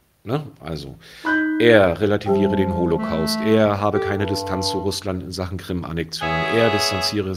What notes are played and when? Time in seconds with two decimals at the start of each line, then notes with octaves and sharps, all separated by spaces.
1.25 D#4 B5 F#6 G6
2.26 F3 G3 G4 G5
2.98 A3
3.93 G4 A4
4.18 G2
6.22 G#3 B3 G#4 C#5 E5